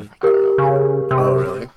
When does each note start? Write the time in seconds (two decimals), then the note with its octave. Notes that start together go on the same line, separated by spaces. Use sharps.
0.23 G4 A#4
0.58 C#3
1.11 C3